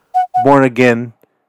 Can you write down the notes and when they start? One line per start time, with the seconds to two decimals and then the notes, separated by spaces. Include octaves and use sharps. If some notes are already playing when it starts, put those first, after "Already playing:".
0.14 F#5
0.34 F#5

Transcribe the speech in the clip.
Born Again